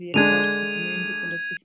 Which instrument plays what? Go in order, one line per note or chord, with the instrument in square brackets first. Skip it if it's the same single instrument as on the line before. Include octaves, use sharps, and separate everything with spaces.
[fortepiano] D3 G#3 D4 [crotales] G#6 D#7 F7